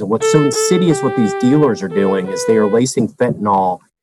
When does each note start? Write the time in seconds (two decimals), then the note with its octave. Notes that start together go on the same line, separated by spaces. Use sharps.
0.22 A4
0.55 A4
0.90 G4
1.92 A4
2.27 B4